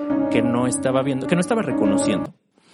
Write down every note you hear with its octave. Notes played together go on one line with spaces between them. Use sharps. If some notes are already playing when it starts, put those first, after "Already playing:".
Already playing: D4
C#4 D#4
C#4
D4
C#4 D#4
C#4
D4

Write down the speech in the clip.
que no estaba viendo, que no estaba reconociendo.